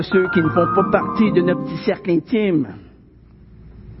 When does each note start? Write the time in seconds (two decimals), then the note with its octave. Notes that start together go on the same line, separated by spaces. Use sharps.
0.12 F6
0.25 F6
0.34 A2 F3 A#3 G6
0.45 D6
0.56 D#6
0.67 D#6
0.78 D#3 G3 A#3 D6
1.01 C6
1.09 D6
1.16 C6
1.24 D3 G3 C4